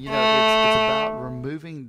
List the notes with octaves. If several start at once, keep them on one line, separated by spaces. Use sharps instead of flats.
A3